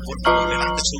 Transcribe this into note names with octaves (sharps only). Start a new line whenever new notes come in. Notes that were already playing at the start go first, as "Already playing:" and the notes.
F4 D#5 A#5 C#6 F6 F#7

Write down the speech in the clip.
por favor, levante su